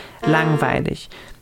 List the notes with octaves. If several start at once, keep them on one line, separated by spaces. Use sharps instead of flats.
A#3 F4 A4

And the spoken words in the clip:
langweilig.